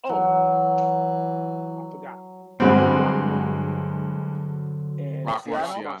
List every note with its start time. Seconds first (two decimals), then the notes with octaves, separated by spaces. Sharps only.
0.09 E3 F#3
2.60 G2 D3 F#3 G#3 C4 F#4 B5